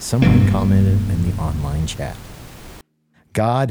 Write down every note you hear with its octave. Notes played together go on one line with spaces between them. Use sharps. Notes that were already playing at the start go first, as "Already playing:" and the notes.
E1 G2 E3 A#3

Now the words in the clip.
someone commented in the online chat God